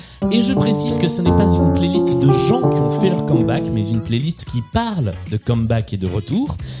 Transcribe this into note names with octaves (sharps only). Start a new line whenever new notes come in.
G3
D3
A#3
F2
C#4
F3
G4
D3
A3
E3